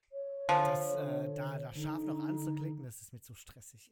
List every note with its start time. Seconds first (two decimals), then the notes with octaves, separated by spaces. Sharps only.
0.12 C#5
0.49 D3 F3
1.76 D3 D#4